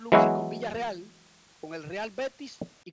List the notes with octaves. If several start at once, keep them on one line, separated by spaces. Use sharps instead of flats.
E3 F#3 G#3 B3 E4 F#4